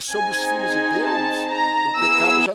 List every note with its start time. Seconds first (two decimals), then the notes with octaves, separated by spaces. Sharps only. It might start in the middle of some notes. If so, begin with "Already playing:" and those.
0.12 C4 D#4 G#4 G#5
0.58 G#5
1.05 A5
1.51 A#5
1.97 B3 E4 G#4 E6